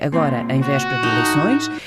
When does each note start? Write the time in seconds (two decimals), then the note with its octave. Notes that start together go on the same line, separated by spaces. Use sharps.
0.12 A#2 C4
0.63 F#4
1.03 A2 D#4